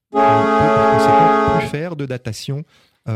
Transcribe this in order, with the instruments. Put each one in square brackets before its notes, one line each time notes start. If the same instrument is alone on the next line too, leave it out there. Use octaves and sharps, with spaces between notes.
[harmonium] A3 C#4 G#4